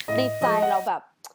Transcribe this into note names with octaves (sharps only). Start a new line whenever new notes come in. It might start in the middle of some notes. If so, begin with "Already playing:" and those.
A2 D#5
F3 G#3 D#5
F#5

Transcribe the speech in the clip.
ในใจเราแบบ